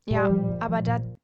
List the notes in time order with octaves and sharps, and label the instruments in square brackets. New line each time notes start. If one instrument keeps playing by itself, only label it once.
[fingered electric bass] A#2 [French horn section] G3
[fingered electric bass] F3
A#2
F3
A#2